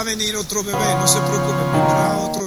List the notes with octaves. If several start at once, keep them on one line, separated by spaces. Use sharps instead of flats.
C#3 F3 B3
D#3 A#3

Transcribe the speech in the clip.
a venir otro bebé, no se preocupen. Vendrá otro